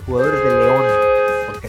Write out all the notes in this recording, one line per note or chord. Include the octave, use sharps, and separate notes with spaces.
G#4 C5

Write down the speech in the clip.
jugadores del León, porque